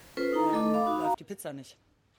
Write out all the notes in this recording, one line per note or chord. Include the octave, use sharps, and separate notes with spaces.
C#4 F4 A4 B4 C5
D#4 E4 A#5
A3 A4 D#5 D6
F5 B5 D6
D#4 F#4
F5 A#5